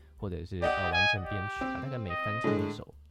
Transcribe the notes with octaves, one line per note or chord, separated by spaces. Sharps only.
G4 D5 D#5 F#5
G#5
G4
C4
D#5
A2 D3 G#3